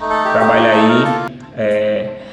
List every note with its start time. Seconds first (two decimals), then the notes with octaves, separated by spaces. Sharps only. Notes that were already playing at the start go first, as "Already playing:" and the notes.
Already playing: A3 D#4
0.10 A4
0.25 G4
0.41 G4
0.57 G4
0.73 A4
0.89 A#4
1.04 A#3 F4 A4